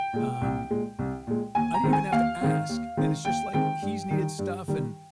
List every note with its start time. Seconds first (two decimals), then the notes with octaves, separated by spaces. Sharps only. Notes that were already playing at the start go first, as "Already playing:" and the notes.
Already playing: G5
0.13 A#2 G#3
0.41 C2
0.70 A#2 G#3
0.99 C2
1.27 A#2 G#3
1.55 D#2 G#5
1.74 A#5
1.83 D#3 G#3 C4
1.93 G#5
2.12 D#2 F5
2.41 D#3 G#3 C4
2.69 D#2
2.97 D#3 G#3 C4
3.25 D#2 G5
3.54 D#3 G#3 C4 G5
3.82 G2
4.10 D#3 G3
4.39 G2
4.68 D#3 G3